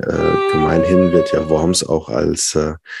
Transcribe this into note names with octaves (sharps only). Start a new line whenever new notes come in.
G4
C#5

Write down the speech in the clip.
Äh, gemeinhin wird ja Worms auch als äh,